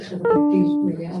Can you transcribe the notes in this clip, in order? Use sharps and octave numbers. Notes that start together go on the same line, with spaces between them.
A#4
A4
D4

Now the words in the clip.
חברתית, מלאה